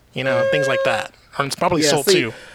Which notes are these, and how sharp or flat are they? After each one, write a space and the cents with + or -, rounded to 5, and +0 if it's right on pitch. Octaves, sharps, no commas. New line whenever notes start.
C#5 -45